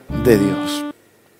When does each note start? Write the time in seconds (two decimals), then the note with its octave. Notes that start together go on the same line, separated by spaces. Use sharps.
0.10 C#2 D4
0.25 C#3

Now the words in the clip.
de Dios.